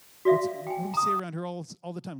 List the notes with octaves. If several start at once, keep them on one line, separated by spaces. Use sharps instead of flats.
F#4 D5 E5 F5
G5 G#5
A#5 D#6